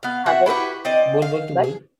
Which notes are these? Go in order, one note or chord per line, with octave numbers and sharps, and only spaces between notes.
B3 F5
C4 F#4 E5 F#5
E4 F#4 G4 B4
C4 D5 D#5
F5
G#4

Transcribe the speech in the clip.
हाँ बोल। बोल बोल तू बोल।